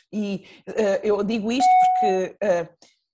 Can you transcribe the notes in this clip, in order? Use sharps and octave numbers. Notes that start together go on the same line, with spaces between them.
F#5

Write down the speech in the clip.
E uh, eu digo isto porque, uh,